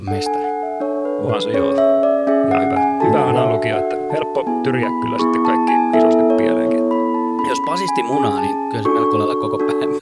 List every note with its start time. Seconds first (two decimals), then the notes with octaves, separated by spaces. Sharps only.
0.07 D4 A4 F#5
0.26 G#5
0.44 F#5
0.63 E5
0.81 D4 A4 C#5
1.05 B4
1.29 B4
1.54 C#4 G#4 C#5
1.78 E5
2.03 D5
2.27 C#4 G#4 E5
2.51 F#5
2.76 G#5
3.00 D4 F#4 A4 A5
3.18 F#5
3.37 E5
3.55 E5
3.73 D4 F#4 A4 F#5
4.10 A5
4.47 B3 E4 G#4 G#5
4.83 B5
5.19 B3 E4 G#4 C#6
5.45 A5
5.68 G#5
5.93 B3 E4 A4 E5
6.30 C#5
6.66 B3 E4 A4 C#5
6.91 B5
7.14 A5
7.39 C#4 G#4 B5
7.64 B5
7.88 G#5
8.12 C#4 G#4 G#5
8.38 A5
8.85 D4 F#4 A4 C#6
9.60 D4 F#4 A4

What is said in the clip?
mestari. Onhan se joo. Ja hyvä, hyvä No, analogia, että helppo tyriä kyllä sitten kaikki isosti pieleenkin. Että Jos basisti munaa, niin kyllä se melko lailla koko bä-